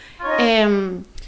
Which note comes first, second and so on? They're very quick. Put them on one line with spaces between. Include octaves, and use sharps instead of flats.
F4 C#5 D#4 D#5 C#4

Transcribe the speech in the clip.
Em,